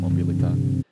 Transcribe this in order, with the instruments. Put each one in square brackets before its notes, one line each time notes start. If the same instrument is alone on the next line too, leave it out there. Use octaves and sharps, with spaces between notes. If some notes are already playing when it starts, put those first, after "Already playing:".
Already playing: [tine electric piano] G2 F3 C4
[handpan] D3
C3